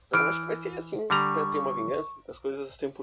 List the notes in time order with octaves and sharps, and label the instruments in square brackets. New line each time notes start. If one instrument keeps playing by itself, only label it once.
[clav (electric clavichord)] E3 [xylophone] F6 D7
[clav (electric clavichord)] D3 G3 A#5 [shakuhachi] C#6